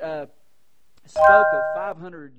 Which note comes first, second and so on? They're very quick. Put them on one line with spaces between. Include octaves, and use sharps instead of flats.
D#5 G5 C6 G6 F6